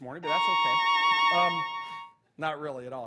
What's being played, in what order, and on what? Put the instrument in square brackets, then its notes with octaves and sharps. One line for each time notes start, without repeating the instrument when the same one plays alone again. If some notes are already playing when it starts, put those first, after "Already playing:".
[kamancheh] A#5 C#6